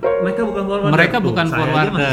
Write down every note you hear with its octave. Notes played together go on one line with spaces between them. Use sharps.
A#4 C5 C#5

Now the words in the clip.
Mereka bukan forwarder. Mereka bukan forwarder.